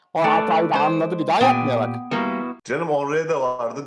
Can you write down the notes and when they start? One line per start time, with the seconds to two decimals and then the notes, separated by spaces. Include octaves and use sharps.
0.24 A3 A4 B4 D5
0.73 G#3 C5
1.41 A#2 B3 G4 G5 G#5
2.11 G3 A#3 B3 E4 F#4